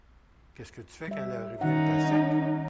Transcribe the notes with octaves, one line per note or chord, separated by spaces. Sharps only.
G3 E5
D#3 C#4 D#4 F#5